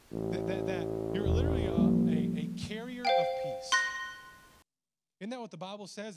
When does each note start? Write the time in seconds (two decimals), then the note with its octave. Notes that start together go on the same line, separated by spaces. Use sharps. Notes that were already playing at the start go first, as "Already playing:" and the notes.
0.12 A1
1.26 E1
1.77 F3 G3 A#3
3.05 C5 F5 G5
3.72 C6 F#6 A#6